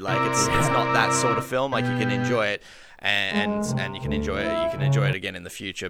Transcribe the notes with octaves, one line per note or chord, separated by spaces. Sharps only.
C3 E4 A#4 D5
B2 G4
G#3
C3
D2
E4
C#3